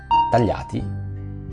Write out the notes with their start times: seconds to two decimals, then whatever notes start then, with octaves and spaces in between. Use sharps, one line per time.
0.11 A#5